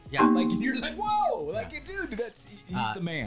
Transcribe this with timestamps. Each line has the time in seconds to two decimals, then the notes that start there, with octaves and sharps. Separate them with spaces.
0.18 A#3 B3 D#4 G4 C6 C#6